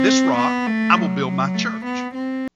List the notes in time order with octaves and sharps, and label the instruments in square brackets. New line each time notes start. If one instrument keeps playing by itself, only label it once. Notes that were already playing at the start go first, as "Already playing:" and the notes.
Already playing: [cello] C4
B3
A3
F#3
F#3
A3
B3
C4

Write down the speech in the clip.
this rock I will build my church.